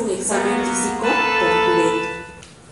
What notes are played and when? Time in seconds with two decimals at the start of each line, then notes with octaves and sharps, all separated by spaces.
0.31 F#3 A#3 B3
1.03 A4 B4 A5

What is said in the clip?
un examen físico completo.